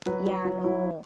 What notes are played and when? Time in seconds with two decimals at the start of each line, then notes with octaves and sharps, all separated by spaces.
0.06 F#3 B4
0.26 F#3
0.45 F#3
0.64 F#3 E4